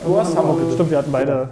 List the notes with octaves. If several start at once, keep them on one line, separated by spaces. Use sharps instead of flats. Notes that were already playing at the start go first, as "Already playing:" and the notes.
E3
F#3
E3
F#3
E3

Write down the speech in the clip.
Du hast Hamburg getippt. Stimmt, wir hatten beide.